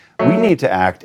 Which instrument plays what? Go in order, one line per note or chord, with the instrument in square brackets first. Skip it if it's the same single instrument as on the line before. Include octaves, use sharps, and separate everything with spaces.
[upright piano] F#3 A3